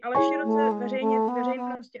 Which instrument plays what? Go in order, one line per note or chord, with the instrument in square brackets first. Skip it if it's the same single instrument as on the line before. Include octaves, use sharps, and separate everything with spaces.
[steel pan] E4 G#4 C#5 G#5 C#6
[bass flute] A3
G#3
A3
B3
B3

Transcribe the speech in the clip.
ale široce veřejně té veřejnosti,